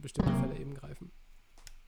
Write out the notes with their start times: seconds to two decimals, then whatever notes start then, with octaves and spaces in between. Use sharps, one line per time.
0.20 G3
0.23 F#3
0.26 C3
0.29 A#3